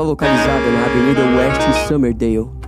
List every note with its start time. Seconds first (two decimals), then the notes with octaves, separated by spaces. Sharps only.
0.22 C#3 G#3 D#4
0.36 G#3
0.45 A#3
1.14 A#2 G#3
1.49 C#4
1.59 D#4
1.74 D#5